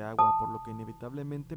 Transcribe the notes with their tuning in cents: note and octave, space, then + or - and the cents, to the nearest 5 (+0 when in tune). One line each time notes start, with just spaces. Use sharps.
A5 +0 D#6 -10